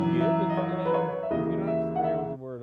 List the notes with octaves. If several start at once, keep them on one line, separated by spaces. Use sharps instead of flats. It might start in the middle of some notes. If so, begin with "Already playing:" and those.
Already playing: F#2 E3
E5
D#5
C#5
B4
C#5
E5
D#2 C#3 E3 D#5
E5
F#5
E5